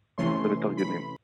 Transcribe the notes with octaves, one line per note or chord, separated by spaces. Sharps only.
C3 E3 A3 C#4 C6
B5